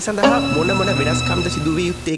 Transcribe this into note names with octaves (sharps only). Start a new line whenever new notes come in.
D#2 B2 C#4 C#5 D5 E6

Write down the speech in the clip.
සඳහා මොන මොන වෙනස්කම්ද සිදුවිය යුත්තේ